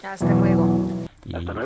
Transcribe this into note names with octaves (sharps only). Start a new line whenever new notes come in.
B1 E2 E3 F#3